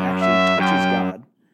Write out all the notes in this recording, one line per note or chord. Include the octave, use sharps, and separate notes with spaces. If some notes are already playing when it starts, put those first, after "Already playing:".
Already playing: F#2
E5
F#2 G5